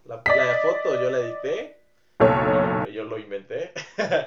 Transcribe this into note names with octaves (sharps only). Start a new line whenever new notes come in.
D5 D#5 B6
F#1 B1 A4 C#5